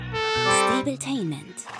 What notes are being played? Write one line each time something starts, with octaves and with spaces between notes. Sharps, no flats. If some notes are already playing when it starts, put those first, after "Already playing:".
A4
G3 C4 D5